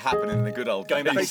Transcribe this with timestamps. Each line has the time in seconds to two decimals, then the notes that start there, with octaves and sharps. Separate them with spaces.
0.12 A#3 G#4 D#5 G#5
0.32 A#2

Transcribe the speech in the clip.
happen in the good old Going back days.